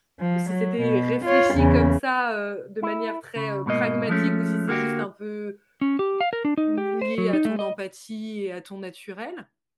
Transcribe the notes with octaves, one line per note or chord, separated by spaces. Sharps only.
F3
F#3
B2
F4 C#5
E2 C#3
E4
C#3
G#2 B2 A#3 D#5
F3 G#3 A3 C#4
D3 A#3 F#4 G4
C#4
G4
F5
A#4
D4
D#4
G4
C5
F#3
D#4
A3
D#5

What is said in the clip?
si c'était réfléchi comme ça, de manière très pragmatique, ou si c'est juste un peu lié à ton empathie et à ton naturel.